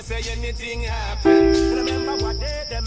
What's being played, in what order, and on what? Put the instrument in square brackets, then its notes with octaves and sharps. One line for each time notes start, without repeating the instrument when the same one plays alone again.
[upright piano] E4 G4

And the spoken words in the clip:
say anything happen. And I remember what they them